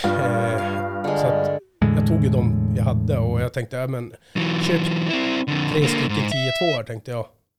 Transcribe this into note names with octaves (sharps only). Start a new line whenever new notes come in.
G2 F4
F5
D3 G#3
E2 A2 D3 G#3
E3 F#3
C4 E4
F2 D3
D3 A#3
G#2
E5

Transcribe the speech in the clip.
Eh, så att jag tog ju de jag hade och jag tänkte, ja men köp tre stycken 10-2 tänkte jag.